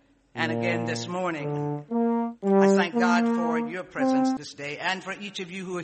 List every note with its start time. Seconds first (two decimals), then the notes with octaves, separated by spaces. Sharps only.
0.35 A#2
1.39 D3
1.90 A#3
2.43 G3
2.94 A#3
3.98 C4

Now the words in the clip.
and again this morning. I thank God for your presence this day and for each of you who are